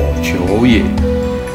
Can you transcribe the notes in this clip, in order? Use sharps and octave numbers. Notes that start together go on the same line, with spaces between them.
E2 E3 B3
G#3
G#3
B3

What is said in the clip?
求也，